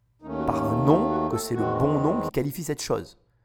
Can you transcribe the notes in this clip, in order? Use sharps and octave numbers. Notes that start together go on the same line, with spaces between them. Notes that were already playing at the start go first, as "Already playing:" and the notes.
D#2 D#3 A3 C#4 D#4
F#4
E4
C#4
D#4
F#4
A4
E2 D#3 G#3 C4 F#4